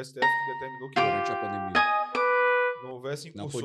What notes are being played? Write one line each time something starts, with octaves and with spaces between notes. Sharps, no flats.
A#5
F4 G4 D6
D#5 G#5 D#6
B4 D6